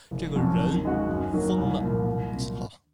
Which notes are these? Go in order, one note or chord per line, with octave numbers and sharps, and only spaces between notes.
F#1
F2 C3 F#3 C#4
D#2
C#3 G#3 D#4 F#4
F#2
D#3 F#3 A#3
C2
A#2 F3 A#3
C2
C3 F#3 A#3 F4